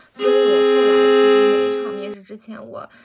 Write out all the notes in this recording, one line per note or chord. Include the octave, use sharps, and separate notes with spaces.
C4 G#4